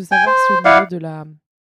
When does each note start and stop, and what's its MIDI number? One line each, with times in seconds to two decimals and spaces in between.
0.12 0.25 79
0.12 0.25 80
0.26 0.59 72
0.65 0.78 64
0.65 0.78 74
0.65 0.78 77
0.65 0.78 78